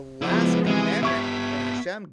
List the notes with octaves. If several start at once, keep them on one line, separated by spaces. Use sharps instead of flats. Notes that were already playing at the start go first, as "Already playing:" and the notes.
F3 G#3 B3 E4 C5
C3 E3 G#3 G#5 D#6
B3 G4 E5 C#6 G#6 B6